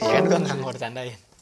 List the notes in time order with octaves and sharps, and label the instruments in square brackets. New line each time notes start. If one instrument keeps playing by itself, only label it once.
[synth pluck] A3
E4
G4
F#3
F#4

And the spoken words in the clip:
ya kan gue nggak mau bercandain